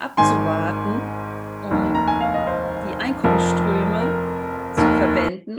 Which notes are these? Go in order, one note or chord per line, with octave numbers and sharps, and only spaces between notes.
G#1 G#2 D#3 G#5 C6
F1 D#2 D#3
A#5
G#5
F5
D#5
C5
F1 F2 F3 A#4
A#4
F1 D#2 D#3 A#4